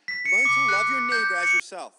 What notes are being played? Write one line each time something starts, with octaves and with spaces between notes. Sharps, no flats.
B6
C#7
D6
F#6
G6
C#7